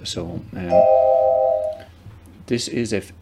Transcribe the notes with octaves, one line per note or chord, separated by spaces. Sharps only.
C5 D#5 E5 G5